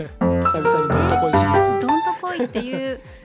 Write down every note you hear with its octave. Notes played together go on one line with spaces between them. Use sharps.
F2
E6
A#4
F1
F#5
G2
G4
A5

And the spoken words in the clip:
久々にどんとこいシリーズ、ね、どんとこいっていう